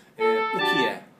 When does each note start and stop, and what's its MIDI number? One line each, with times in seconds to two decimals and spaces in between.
0.19 0.53 69
0.59 0.85 62
0.59 0.85 66
0.59 0.85 67
0.59 0.85 81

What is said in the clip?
é, o que é?